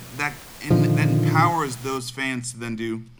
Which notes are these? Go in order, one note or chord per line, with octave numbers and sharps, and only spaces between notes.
A#2 D3 D#3 F3